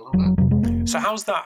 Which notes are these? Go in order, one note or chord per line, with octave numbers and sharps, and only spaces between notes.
F1 F#3
F#3
F2 C3 F#3
G#3
F1 A#3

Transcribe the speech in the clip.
a little bit. So how's that?